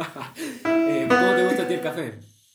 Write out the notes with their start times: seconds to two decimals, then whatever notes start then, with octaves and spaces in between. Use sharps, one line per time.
0.65 E4
1.10 B3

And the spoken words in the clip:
Eh, ¿Cómo te gusta a ti el café?